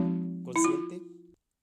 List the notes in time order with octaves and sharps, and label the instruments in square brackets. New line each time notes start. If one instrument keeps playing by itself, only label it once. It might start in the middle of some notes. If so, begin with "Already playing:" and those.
Already playing: [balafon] F3 G#3 C4 D#4 F#4
E4
F4